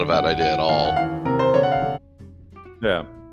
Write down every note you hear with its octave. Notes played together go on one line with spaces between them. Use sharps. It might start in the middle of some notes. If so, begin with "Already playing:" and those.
Already playing: F#2 D3
D3 F#5
E3 F#5
D#2 F5
F#5
E3 F5
C3 A#4
C5
D3 C#5
F#5
F5
D3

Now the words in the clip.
a bad idea at all. Yeah.